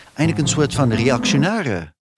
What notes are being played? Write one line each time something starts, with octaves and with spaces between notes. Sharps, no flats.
G#2
A#1 A2 C#3 F3
B1 A2 C3
F#1 A3 B3
F3 G3 G#3 B3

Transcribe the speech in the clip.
Eintlik 'n soort van reaksionêre